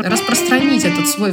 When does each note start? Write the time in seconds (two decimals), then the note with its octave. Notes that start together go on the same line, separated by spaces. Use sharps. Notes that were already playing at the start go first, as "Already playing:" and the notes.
0.10 F4
0.15 G4
0.33 D#4
0.38 F4
0.60 D#4
0.83 D4